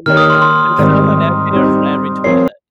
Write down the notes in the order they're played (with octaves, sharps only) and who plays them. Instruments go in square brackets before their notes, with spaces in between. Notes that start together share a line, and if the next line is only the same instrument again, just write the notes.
[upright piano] D#3 A#3 D#4 G4 C#5 [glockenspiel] F6
[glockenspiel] D#6
C6
C6
[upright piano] G#2 D#3 G3 C4
G3 C4 D#4
[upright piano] F3 C4 F4 A#4 C#5 [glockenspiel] C7